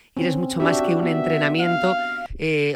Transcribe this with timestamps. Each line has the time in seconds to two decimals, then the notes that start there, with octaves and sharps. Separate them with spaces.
0.17 C4 C#4
0.60 D4 F#4 G4 E5
1.03 B3 E5
1.60 F5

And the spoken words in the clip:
y eres mucho más que un entrenamiento eh,